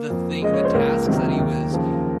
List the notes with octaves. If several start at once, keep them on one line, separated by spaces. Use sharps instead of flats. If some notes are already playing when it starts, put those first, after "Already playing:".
Already playing: A#3
F2
C#3 G#3 D#5
C#5
C5
C#2 A#3 A#4
C3 D#3 F#3
D#2
C#3 F3